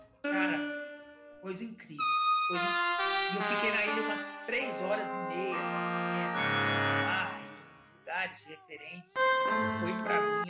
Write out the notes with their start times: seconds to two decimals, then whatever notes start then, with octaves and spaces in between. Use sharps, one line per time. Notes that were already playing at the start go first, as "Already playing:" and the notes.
0.24 D4
2.00 D#6
2.54 F4
2.99 G4
3.40 G#3
3.87 D4
4.59 G#3 C4 C5
5.52 F3 A#3 D#5 G5 D6
6.35 G#2 C#3 F#6 C#7
9.17 C5
9.48 A3
10.06 G#4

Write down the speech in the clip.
Cara, coisa incrível, coisa incrível. E eu fiquei na ilha umas três horas e meia, mais ou menos, andando lá, e nos lugares de referência. Uhum. Foi para mim